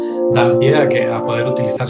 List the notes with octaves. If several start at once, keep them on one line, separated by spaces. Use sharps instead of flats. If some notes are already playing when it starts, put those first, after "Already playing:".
Already playing: A#3 D4 F4
A#2 F3 C4
C4
C4
A#2 F3 D4
C4
D4
C4